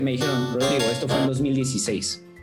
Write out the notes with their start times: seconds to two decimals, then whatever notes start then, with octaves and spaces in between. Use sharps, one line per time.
0.21 D4 F#4 A4
0.61 C#3 C#4 C5 G5 C#6 D6
0.79 C#5 F5 A5 A#5
1.09 A#2 G#3 A3 C4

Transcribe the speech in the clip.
me dijeron, Rodrigo, esto fue en 2016.